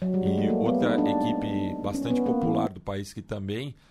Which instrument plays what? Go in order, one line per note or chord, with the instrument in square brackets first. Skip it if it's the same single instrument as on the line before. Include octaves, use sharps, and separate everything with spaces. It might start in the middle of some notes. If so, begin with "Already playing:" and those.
[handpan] F#3
G3
G#3
A3
A#3
B3
D#4
D4
C#4
B3
A#3
E3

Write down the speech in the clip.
E outra equipe bastante popular do país que também